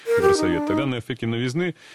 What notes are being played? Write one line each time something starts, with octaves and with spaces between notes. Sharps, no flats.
A#4
G4
D#4
D4
D#4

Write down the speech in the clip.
в горсовет. Тогда на эффекте новизны